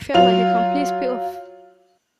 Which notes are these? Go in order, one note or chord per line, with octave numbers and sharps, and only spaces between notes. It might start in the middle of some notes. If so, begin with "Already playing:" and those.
F#3 F4 F7